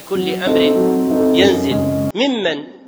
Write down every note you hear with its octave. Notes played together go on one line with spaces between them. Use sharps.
F#3
C4 D#4 A4
F#3
C4 D#4 A4
F#2
C#3 G#3 C#4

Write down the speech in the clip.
كل أمر ينزل ممن